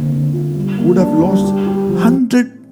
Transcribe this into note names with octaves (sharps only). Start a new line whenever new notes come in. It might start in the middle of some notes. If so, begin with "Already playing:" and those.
Already playing: D3 A#3 C4
D3
F4
G3
A#3
D4
G3
G4
G4
F3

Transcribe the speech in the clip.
would have lost 100